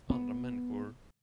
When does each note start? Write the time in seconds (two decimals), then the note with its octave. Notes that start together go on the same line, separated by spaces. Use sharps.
0.10 B3